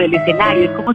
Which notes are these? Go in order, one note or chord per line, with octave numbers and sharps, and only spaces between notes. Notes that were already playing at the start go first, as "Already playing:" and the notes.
Already playing: G#2 D#3
E5
D#5
G#2 E3 C#5